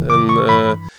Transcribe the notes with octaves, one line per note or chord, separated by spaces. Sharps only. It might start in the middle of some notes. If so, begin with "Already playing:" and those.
Already playing: F#2 C#3 E3
D6
C#6
G2 E3 B5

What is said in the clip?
En eh,